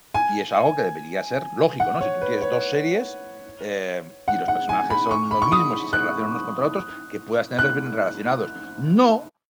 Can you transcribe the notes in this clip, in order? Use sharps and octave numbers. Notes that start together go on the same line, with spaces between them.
G#5
F#5
C#5
B4
C#5
F#5
F#5
G#5
B5
C#6
B5
C#6
D#6
F#6
F#6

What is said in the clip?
Y es algo que debería ser lógico, ¿no? Si tú tienes dos series eh, y los personajes son los mismos y se relacionan unos contra otros, que puedas tenerlos bien relacionados. No